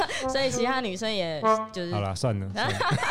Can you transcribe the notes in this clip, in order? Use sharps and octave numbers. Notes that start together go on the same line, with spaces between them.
C4
B3
A3